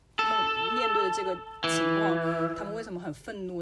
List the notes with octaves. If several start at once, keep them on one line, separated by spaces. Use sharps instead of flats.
A4
E3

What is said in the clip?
梦面对的这个情况，他们为什么很愤怒？